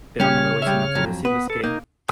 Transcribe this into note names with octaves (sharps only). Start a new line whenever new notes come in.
C#3 G3 C#4 C#5 F6
G3 E5
F2 F#3
B3 B4
A4
A#3 D#4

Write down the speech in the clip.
pero no me voy sin antes decirles que